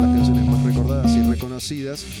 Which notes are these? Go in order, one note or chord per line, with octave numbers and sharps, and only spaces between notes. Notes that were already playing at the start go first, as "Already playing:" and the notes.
Already playing: D#2 B3
C#3
C#3
D#2
D#2 A#3